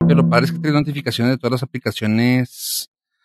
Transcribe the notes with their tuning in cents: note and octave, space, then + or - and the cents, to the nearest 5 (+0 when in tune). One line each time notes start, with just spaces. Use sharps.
E3 +25 A#3 +25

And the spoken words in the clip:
Pero lo padre es que trae notificaciones de todas las aplicaciones